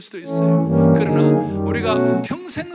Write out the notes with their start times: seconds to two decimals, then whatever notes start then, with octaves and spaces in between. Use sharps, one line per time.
0.24 E3 A3 C#4
0.63 G2 E3 G3 A#3 C#4
1.02 D3 F#3 A#3 D#4 G#4
1.41 F#2 D#3 G3
1.81 B2 F#3 A3 C#4 F#4